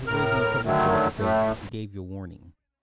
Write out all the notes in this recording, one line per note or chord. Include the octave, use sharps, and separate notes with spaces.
A2 A#4 F6
D3 D#3 F#3 A3
A2 A3